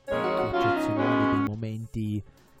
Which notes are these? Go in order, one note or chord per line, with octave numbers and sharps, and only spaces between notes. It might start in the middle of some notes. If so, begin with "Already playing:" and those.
F2 D#3 G#3 C#4 C#5
F#4
F#4
B2 F#3 C#4 F4
D#4
B2 G#3 B3 C#4